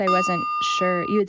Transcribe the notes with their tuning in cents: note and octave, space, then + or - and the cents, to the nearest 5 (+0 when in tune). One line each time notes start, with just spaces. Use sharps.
D#6 -45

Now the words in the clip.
I wasn't sure. You had